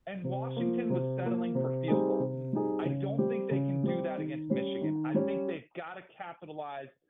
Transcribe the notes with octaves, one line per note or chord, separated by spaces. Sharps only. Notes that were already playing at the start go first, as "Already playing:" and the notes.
C3
F3 A#3
C3
F3 A#3
C3
G3 C4 D#4 G#4
C3
G3 C4 D#4 G#4
C#3
G3 C4 G4
C#3
G3 C4 G4
D#3
G3 C#4
D#3
G3 C#4